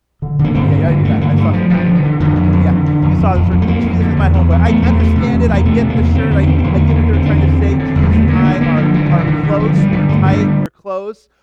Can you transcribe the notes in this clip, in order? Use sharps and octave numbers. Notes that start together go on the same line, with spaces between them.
D3
D3
A#3
G2 C4
D3 A#3
G2 E3
D3 A3
G2 A#3
G2 A3
G2 F3
G2 F3
D3
E3
D3
F2 D3
F2
E3
F2
D3
D3
F2
F2
F2
F2
A3
F2 A#3
F2
D3
E2
E2
E2
E2 A3
E2 A3
E2 A3
C3
E2
E2
A#3
C3 A3
C3
A#3
E2
D3 C4
E2 C4
D4
D3 C4
C4
E2 A#3
E2 A3
A#3
D3
D3 C4
E2 D4
C4
D3
D3
D3
E2
G3
D3 A3
D3 A#3
D3 D4
G2 A#3
D3 F3
G2 E3
D3 F3
E3
D3
D3
G2 F3
G2 G3
D3 G3
G2 A3
D3 A3
G3